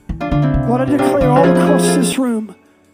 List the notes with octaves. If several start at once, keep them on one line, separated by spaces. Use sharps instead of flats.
E3
D4 F4
D3 D4 F4
C4 E4
C3
B2
C3 D4 F4
D3 D4 F4
E3
F3 E4 G#4
C4 E4
E4 G#4
G#4
F4 A4